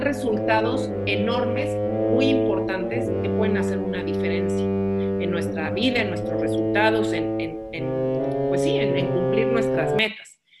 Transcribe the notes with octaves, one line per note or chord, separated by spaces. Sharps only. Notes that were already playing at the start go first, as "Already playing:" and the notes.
Already playing: G#2
A2
G#2
G2
G#2
A2
A2
A#2
A#2
A2
G2
G2
G#2
G2
G#2
A2
C3
C#3
B2
C3
D3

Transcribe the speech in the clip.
resultados enormes, muy importantes, que pueden hacer una diferencia en nuestra vida, en nuestros resultados, en, pues sí, en, cumplir nuestras metas.